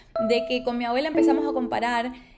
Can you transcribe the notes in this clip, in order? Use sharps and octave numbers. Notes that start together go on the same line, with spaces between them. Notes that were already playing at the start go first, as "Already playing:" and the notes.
E5
E4 A4